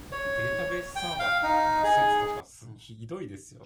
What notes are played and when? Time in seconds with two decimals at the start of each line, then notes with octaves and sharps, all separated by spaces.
0.12 C#5
0.96 G5
1.19 F5
1.43 D#4
1.84 G#4